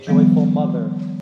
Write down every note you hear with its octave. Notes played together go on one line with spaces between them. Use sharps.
D#3 F3 G3 B3